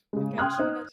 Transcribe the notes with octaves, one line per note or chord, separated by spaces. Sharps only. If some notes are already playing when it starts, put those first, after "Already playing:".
C#3 G#3
G5 C6 D#6 F6 F#6 G#6
D#4 C5